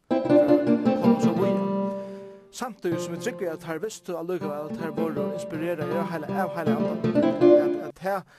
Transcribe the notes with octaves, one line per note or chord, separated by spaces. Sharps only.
C4 E4
E4
D4 F4
D4 F4
A#3 D4
A3 C4
G3 A#3
F3 A3
F3
G3
F3
F3
G3
A3
G3
F3 A3
G3
F3
F3
G3
G3
F3 A3
G3
F3
F3 A3
D4
C4 E4
D4 F4